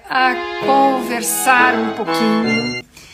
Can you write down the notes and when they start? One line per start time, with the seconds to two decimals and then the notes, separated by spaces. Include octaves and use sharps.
0.14 F4 G#4
0.61 E3 G#3
1.23 G#4 F#5
1.58 A2 C4 D#4 E5
2.06 E3 A5 C6 C#6
2.44 D2 B2 F6 C7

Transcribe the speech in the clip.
a conversar um pouquinho.